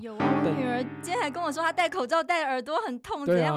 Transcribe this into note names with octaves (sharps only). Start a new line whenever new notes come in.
G#2 D3 C#4 G4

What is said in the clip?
有啊，我女儿今天还跟我说，她戴口罩戴耳朵很痛，怎样？